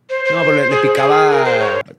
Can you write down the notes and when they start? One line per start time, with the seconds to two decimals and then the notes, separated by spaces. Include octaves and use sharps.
0.10 C5
0.25 C5
0.70 G#4
0.96 G#4
1.30 A#4
1.45 C5
1.59 C#5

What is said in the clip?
No, pero le, le picaba.